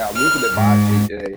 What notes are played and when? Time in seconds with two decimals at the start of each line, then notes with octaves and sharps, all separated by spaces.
0.17 F6
0.54 G#2